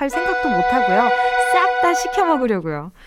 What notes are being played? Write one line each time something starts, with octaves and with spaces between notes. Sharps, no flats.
B4 F#5